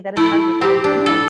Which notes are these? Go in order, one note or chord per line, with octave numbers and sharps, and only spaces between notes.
A3 E4
C4 G4
D4
E4 A4